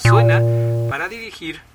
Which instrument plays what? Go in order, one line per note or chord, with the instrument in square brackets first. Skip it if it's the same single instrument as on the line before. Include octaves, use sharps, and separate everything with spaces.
[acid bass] A#2